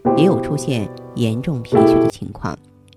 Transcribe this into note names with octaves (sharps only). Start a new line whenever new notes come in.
B2 B3 E4 G4 C5
B2 A3 E4 G4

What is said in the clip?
也有出现严重贫血的情况。